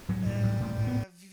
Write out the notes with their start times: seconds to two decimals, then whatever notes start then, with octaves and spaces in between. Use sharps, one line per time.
0.09 A2 F#3
0.26 A2
0.34 G3
0.43 A1
0.60 A2
0.77 A2
0.87 B3